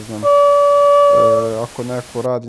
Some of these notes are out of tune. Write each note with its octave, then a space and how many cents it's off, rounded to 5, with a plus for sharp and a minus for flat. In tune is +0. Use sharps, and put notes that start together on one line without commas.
D5 -40